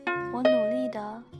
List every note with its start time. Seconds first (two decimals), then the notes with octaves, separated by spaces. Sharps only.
0.07 F4
0.45 D#5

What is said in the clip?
我努力的